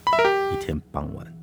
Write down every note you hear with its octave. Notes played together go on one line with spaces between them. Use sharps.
B5
E5
A#4
G4